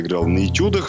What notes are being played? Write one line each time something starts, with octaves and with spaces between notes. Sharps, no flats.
F2 B2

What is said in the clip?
играл на этюдах